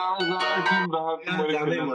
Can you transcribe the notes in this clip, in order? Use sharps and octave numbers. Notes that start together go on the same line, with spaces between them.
F#5
F4 F#4 A#4 D#5
F#5 A#5 B5 G6